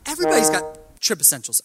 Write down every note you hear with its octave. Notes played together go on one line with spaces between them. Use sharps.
D#3